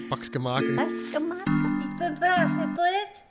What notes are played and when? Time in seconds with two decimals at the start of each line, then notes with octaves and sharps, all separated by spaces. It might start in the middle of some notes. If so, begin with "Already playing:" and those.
Already playing: A#3 C#4 F4
0.57 A#3 C#4 F4 A4
1.46 D#3 G3 B3 D4
2.36 D#3 G3 B3 D4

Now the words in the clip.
Pakske maken. Hartstikke maken. Ik ben braaf, hè, Paulette?